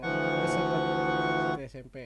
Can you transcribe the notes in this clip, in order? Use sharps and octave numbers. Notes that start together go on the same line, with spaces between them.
D2 E3 F3 F#5 C#6